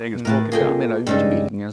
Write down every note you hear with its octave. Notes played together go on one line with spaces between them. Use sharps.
A2 E4 A#4 B4 A5
A#3 F4 G#4 A4 D#5 G5
G2 C#3 G3 G#3 D#4 A4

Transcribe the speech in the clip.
engelskspråkigt mm. land. Du menar utbildningen